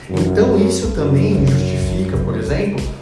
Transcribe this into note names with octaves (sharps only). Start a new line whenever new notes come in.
F#2
F#2